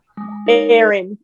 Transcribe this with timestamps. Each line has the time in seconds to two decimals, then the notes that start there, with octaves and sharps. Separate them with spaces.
0.17 G#3
0.46 D#4 A#4 C#5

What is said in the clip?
Aaron.